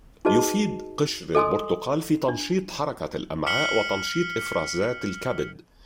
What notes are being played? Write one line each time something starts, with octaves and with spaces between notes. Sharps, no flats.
D#4 F#4 G#4 B4 D#5 A5
A4 D#5 G#5 C6 D#6
D4
F6 B6 C#7 E7 F#7 G7